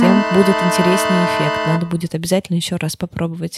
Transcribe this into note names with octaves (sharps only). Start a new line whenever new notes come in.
A3 D#4 A5 B5 C6 F#6